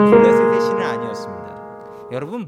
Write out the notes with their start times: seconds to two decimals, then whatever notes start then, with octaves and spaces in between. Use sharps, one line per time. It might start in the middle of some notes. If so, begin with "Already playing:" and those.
Already playing: G#3
0.12 A#3